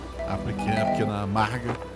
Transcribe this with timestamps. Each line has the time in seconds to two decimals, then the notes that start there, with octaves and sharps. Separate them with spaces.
0.19 E2 D#3 G3 B3 E5
0.59 G#5
0.68 G5
0.77 E5
0.85 D#5 G5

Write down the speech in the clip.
a pequena, a pequena Marga